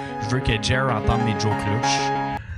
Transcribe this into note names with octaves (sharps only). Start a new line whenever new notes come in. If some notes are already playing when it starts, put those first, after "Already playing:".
Already playing: C#3 G#5
B3
C#3
C#3
G#3
G#3
C#3
G#3
G5
C#3 G#5
G#3
C#3 A#5
C#3
C#3 G#5
C#3
C#3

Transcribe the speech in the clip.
Je veux que Jer entende mes jokes louches.